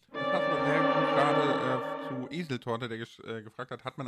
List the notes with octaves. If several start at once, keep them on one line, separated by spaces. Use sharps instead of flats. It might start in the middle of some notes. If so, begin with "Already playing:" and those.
D#3 C4 C#4 A#4 D5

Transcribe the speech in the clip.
Das passt aber sehr gut gerade äh, zu Eseltorte, der äh, gefragt hat, hat man